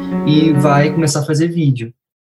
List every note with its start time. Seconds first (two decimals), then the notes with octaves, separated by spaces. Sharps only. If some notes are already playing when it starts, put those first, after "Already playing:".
Already playing: F#3 C#4
0.11 F#3
0.33 D3
0.54 F#3